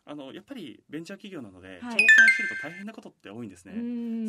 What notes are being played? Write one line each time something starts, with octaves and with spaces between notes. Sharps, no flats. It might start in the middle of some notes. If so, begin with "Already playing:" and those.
D#7
A6
G6
C7